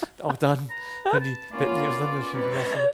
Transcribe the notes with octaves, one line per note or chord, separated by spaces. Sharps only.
B4 A#5
A5
A#3 B3 C#4 F4 D5
G#2 C4 A#4 B4 C#5 G#5